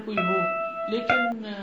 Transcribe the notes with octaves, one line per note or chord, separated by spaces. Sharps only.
E5
F5